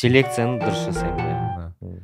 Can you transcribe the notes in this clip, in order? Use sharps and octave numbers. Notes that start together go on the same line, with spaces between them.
F#4 D5 F#5
E3 F3 A#4 G5 A5
G1 A#4 C5 G5
A#2 G4 F#5 A5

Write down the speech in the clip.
селекцияны дұрыс жасаймын да.